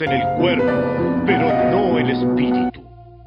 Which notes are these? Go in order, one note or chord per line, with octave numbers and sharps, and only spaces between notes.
F#1 F5
F2 F3 B3
B4
F#1 D5
F2 F3 B3
B1 F#5
F5
D#5
B2 F#3 B3 F5
B1
B2 F#3 B3
F#5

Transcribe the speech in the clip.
en el cuerpo, pero no el espíritu,